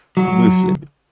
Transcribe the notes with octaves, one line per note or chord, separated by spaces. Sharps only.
F#3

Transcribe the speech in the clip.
мыслями.